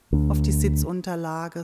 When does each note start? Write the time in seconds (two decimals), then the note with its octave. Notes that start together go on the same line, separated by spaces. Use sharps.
0.13 D2 D4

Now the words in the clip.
auf die Sitzunterlage,